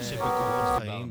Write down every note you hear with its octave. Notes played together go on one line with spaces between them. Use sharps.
B3 G4 A#4 C#5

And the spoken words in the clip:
זה- שבקורות חיים.